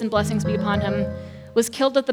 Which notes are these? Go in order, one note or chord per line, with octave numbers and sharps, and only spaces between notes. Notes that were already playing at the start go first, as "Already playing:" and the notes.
Already playing: A#4
F2 D#3 G#3
A#2 F3 G#3 C5
C#5
F2 C#3 G#3 D#5
C5